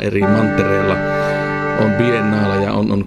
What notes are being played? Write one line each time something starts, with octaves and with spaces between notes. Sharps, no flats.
D3 G3 D4 G4 A4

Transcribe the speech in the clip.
eri mantereella. On biennaaleja, on, on